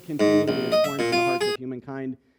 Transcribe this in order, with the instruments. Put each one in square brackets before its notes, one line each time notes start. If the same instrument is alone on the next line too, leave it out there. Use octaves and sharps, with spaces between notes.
[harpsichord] G#2
A#1
D#5
E5
A#2
F4
G#4